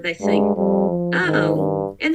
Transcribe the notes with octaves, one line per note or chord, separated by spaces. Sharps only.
G2 G#3
F2 G3
F3
G#2 D#3
G2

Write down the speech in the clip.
they think, oh, and